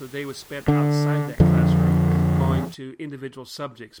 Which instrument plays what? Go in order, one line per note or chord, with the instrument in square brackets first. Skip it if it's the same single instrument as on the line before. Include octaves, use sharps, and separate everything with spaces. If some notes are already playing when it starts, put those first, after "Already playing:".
[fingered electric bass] D3
F2 D3 F3